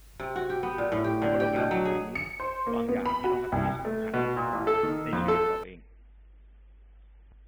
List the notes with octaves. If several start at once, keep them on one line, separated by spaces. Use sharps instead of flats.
C3
F#4
G4
B3
A#2
A2
G4
D3
G4
B2
F#3
G#4
C#7
C5
A#3
B3
B5
F#4
C2
A3
B2
A#2
A1
A4
D#3
F2
A4